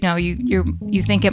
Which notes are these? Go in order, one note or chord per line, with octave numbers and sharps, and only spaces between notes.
C#2
B3
E2
G#3
G#1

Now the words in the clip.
know you you you think it